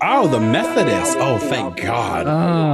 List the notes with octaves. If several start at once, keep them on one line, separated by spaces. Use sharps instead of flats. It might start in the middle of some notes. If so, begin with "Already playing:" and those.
D#4
E4
F4